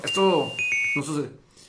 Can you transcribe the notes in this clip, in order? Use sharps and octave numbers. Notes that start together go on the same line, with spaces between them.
F7
D#7
C#7
C#7